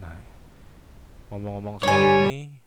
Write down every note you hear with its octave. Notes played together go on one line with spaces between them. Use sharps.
G2 D3 G3 C#5 D5 G#5